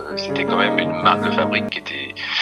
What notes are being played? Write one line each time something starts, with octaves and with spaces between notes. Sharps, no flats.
G3
C#3
A#3
D#4
D#3
G#2
A#3
D#4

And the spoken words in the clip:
C'était quand même une marque de fabrique qui était,